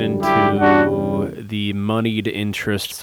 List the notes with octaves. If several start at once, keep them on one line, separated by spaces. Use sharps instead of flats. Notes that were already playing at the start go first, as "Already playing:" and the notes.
Already playing: F#2 D3 G3
E4 G4
E2 C#3 G3 D4 F#4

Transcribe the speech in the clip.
into the moneyed interests